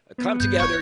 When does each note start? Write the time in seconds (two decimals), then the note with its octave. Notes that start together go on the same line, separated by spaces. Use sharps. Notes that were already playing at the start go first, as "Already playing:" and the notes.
0.18 B3
0.40 G2 G6
0.60 D#4 F4 C#5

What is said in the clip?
come together